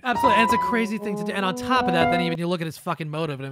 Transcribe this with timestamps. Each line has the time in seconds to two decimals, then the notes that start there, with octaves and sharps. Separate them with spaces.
0.15 A#5
0.24 F3 B5
0.49 B5
0.61 F#3
1.00 G#3
1.38 B3
1.76 F#5
2.01 F5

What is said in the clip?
Absolutely. And it's a crazy thing to do. And on top of that, then even you look at his fucking motive and it